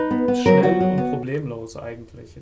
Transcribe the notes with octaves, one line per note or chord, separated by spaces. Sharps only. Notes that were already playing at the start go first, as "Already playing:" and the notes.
Already playing: D#4 B4
B3
B3
F#3 A#4
F#3 F#4
F#3
B3